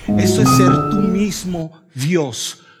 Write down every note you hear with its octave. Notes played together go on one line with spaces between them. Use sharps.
G#2
F#3
C3
D#6
C3
D3 E6
D3
A3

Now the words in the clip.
Eso es ser tú mismo Dios.